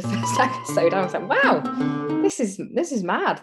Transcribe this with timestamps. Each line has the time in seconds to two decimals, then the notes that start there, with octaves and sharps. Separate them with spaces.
0.04 A#2
0.23 B5
0.36 C6
0.69 D3
1.03 G5
1.43 C4
1.65 C4
1.80 D3
2.09 D#4